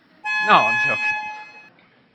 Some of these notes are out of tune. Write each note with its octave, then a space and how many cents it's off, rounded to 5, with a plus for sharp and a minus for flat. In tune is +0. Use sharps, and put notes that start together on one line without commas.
G#5 +40 C6 -15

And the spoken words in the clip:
No, I'm joking.